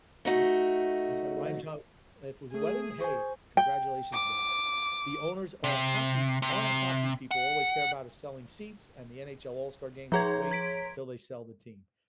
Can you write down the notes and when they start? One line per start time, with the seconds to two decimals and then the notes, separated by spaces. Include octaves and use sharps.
0.25 A3 D#4 F#4
2.54 A3 G#4
3.01 C5 G#5 C#6
3.57 G5
4.13 D6
5.64 C3
6.42 C3
7.31 F#5
10.12 F3 G#4 C#5 A#5 C6 G#6
10.51 G#6 B6 D7